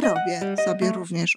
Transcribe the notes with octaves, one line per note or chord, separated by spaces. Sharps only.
D#5
F#5
G3
D#5
A3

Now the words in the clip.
robię sobie również